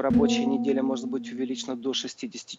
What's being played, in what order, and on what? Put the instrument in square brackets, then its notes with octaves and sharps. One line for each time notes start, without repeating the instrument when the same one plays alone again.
[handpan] A#3 B3